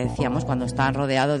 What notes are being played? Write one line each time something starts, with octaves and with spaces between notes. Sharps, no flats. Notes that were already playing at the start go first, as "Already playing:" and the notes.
A#1
C2 B2 B3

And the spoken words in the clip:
decíamos, cuando están rodeados